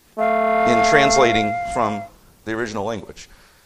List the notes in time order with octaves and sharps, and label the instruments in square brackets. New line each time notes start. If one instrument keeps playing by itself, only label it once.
[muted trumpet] A3 [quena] F5